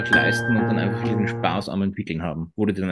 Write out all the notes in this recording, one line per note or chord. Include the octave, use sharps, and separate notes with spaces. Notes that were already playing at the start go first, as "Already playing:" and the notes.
Already playing: A#2 G6
A#2 G6
A#2
A#2